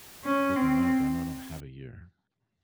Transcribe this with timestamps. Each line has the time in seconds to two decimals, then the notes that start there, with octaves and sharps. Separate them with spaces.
0.24 C#4
0.56 C4